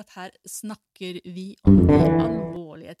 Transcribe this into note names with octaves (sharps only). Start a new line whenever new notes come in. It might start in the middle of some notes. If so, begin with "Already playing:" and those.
G2
F2
D3
E3